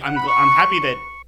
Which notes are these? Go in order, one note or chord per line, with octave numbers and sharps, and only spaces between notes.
F#5
B5
C#6